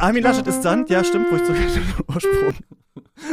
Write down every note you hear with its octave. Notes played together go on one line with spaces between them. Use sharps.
C4
C4
D#4
F4
G4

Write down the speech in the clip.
Armin Laschet ist Sand, ja, stimmt, wo ich sogar den Ursprung